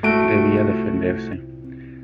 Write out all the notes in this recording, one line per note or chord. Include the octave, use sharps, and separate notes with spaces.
A3 F#4 D7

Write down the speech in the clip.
debía defenderse.